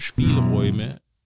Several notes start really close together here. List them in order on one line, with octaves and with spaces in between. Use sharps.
B2 E3 F#2